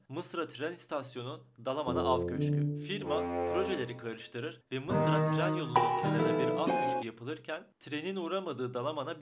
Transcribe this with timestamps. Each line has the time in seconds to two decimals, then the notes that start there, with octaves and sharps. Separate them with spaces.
1.87 F2
2.36 D3
3.00 F2
4.89 D#3
5.76 F#4 A#4 G5 G#5 B5
6.03 D#3 G3 D#4
6.19 F3 B3 D#4 E4 A4
6.67 C#4 F#4 C5 F#5 G#5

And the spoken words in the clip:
Mısır'a tren istasyonu, Dalaman'a av köşkü. Firma projeleri karıştırır ve Mısır'a tren yolunun kenarına bir av köşkü yapılırken trenin uğramadığı Dalaman'a